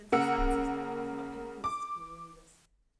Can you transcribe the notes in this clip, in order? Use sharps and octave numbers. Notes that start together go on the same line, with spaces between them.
C#3 A#3 F#5 E6 C#7
D6